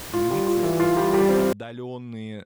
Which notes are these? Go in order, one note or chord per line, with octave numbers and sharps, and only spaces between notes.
F4
G3
F4
E3
F4
G3
G3
C4